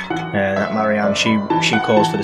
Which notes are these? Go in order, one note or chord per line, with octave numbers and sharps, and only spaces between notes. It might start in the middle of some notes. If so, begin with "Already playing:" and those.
Already playing: F#2
E3 F#5
F#1 E5
F#1 D5
B5
E3 A5
F#5
E3 A5